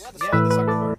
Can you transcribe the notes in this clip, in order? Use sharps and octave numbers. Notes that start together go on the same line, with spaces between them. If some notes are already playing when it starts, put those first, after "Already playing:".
D5
A2 E3 A3 B4 E5
B4
A4 D5